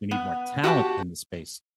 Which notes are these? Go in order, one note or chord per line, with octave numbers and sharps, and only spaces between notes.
B3
F#4 G4 F5 A5